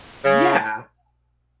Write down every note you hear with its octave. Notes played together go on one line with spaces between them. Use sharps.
C#3